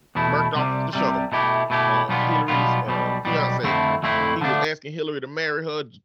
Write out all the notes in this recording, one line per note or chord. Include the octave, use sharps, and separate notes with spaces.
E2 B2 A3 E4
C2 C3 G3
C2 C3 G3
B2 A3 E4 G4
B2 A3 E4 G4
B1 B2 G3 B3 F4
B1 B2 G3 B3 F4
B1 B2 G3
B1 B2 G3
F2 D3 A3 C4 E4
F2 D3 A3 C4 E4
D3 F3 A3 D4